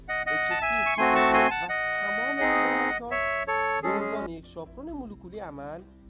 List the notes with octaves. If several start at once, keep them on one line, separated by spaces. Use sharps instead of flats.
D#5 F#5
D#5 F#5
A5
E5 G#5
C#6
A3 C4 F#4 G#5 C6
A5 C#6
G#5 C6
F#5 A5
D#5 F#5
C4 D#4 G#4
C#5 E5
A4 C#5
G#3 C#4 G#4 A4
G#4